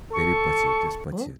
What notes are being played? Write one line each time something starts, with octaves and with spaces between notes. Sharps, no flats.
A4 C#6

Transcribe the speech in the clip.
धेरै पछि हो त्यसपछि हो?